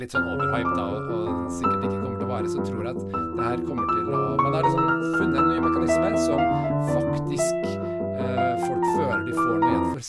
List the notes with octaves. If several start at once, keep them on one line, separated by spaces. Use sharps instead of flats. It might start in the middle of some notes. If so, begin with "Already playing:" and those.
F2 F6
C#3
E6
F2
D6
F2
C#3
F3
F2
F2
G2 E6
G2
G2
G2
F3
G2
F3
G2
E2 E6
F3
E6
E2
E2
D6
F3 E6
C#3
D6
E2
C#6
C#3
E3 A#5
E6
E3
F6
E3
F6
E2
E3 E6
E2
D6
E2
E5
E3
E2 E5
E2
F5
D3
E5
D3
E2 D5
D3
F3
E5
F3
G2
F3
G2
G2
F3 F5
F3
G5
F3
A#5
A5
G2
E3 F6
E3
D6
E3
A#5
F2